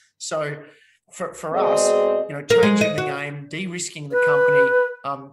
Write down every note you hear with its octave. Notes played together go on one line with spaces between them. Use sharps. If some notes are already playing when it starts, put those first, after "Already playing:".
B2 G#3 C4 G#4 D5 D#5
A#4
G#3
D#5
F#4
B4